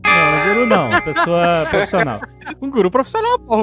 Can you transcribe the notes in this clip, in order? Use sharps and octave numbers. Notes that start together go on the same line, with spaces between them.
G#4 D5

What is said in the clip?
Não, guru não, pessoa profissional. Um guru profissional, porra.